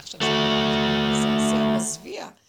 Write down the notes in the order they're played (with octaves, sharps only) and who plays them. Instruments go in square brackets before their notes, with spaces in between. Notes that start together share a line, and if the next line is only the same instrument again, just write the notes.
[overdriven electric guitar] A3 F#4